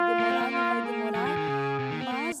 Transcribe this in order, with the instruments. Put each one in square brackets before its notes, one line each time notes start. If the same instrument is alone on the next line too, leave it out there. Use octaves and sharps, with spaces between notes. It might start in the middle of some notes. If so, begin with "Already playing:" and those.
Already playing: [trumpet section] F4
[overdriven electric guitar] A#3
C4
A#3
[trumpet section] F4
G#4
[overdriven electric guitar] F#3
F3
D#3
C#3
C3
D#3
C4
A#3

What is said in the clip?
demorar, não vai demorar, mas